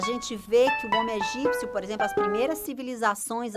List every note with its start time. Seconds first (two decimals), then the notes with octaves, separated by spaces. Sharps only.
0.03 C#6
0.67 A5
0.92 B5
1.21 A5
1.45 B4
2.00 G5
2.17 G#4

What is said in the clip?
gente vê que o homem egípcio, por exemplo, as primeiras civilizações